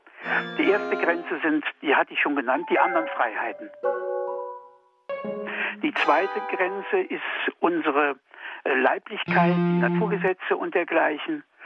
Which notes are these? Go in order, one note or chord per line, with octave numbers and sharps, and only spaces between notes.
F3 A#3 B3 D6 A6
C4 F4 G#4 D#5 D6
A5
C#5 G5 E6 G6 G#6 C7
F#5 B5
D5
F#4 B4 C#5 G#5 C#6 F#6
B5
C#5
G#3
D#4 G4 B4 G#5
F3